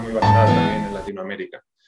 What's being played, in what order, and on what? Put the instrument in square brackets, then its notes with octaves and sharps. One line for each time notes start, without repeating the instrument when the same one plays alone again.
[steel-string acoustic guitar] G#2 [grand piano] A5
[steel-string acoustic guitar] E3 B3 E4